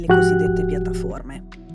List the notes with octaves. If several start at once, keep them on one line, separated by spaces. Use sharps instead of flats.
G#2 F3 F#4 G4 F#6